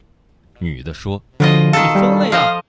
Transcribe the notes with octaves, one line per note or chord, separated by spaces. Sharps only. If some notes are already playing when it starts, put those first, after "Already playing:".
B2 D3 F3 F4 D#5
D#3 A4 F5
G3
F3 D#5 F5